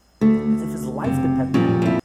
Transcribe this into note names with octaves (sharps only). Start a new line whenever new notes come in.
D2 A3
F#1 C3
F1 A#2 F3 G3 C#4
F2 E4